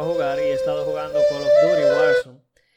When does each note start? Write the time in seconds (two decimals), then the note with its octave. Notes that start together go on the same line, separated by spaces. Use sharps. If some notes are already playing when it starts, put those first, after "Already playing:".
Already playing: C5
1.12 D5
1.56 E5
1.67 D5
1.79 C5
1.90 B4